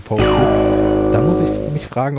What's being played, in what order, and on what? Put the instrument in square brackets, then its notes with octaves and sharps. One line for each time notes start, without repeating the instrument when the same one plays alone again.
[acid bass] G#1 [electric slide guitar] D#4 F#4 D5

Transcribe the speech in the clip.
postet, dann muss ich mich fragen,